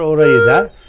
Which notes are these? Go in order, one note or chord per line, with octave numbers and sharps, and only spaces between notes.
A#4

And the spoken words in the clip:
Orayı der.